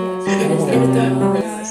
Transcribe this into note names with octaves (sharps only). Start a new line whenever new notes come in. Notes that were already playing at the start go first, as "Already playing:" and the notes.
Already playing: F#3
G3
C3
G3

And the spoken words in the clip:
やるやると思いまます。